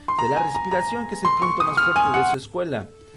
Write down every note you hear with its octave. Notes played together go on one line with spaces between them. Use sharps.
C6
A#5
G#5
A#5
A#5
C6
C#6
D#6
F6
G#5
F#5